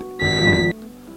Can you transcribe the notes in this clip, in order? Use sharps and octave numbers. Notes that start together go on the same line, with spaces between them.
G#1 B6
F3